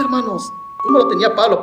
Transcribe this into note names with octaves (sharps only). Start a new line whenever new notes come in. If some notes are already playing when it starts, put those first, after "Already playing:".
Already playing: C#6
C#6
C#4 G4 D6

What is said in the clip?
hermanos, ¿cómo lo tenía Pablo?